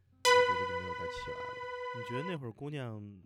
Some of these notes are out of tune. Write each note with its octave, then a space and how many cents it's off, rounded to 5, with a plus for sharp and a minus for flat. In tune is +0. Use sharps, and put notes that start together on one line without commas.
B4 +0 B5 +20